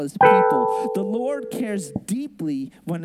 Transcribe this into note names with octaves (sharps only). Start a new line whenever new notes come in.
A4 B4 G5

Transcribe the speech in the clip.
his people. The Lord cares deeply when